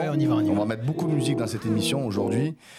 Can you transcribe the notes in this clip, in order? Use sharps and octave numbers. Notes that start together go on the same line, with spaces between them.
E3 F3 C#4 D#4
C3 D#3 G#3 E4 F#4 G#4
E3 A#3 E4
G3 B3 C#4 F4 G4 A#4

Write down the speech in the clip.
Ouais, on y va, on y va. mettre beaucoup de musique dans cette émission aujourd'hui.